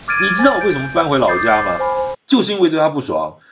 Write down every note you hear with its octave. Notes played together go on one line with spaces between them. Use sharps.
D6 F6 G#6 A6 D7 D#7
C5 G#5 A6
G6 D7
D6 D#6 G6 A6 C7
C5 G#5 B5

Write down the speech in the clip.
你知道我为什么搬回老家吗？就是因为对他不爽。